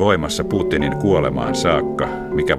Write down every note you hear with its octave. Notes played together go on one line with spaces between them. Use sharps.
A3
G3
F#3
D#3 F#4
D3
C5 G5 A#5
D3
D#3 F#4
G3 A#3
C4 C5 G5 A#5
G3 A#3
A3 F#4
C5 F#5 A#5
G3 F#4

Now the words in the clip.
voimassa Putinin kuolemaan saakka, mikä